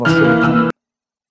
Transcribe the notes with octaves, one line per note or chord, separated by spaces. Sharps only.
E3 F6
A#3
E3 E6